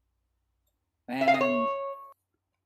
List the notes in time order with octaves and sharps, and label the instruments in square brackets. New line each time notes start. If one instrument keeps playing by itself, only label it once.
[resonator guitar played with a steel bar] E5
F5
D#5
C#5